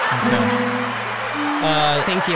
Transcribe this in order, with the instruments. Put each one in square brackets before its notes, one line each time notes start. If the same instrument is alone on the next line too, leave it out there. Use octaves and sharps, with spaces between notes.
[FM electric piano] A#2 G#3 A#3 [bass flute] B3
[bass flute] D4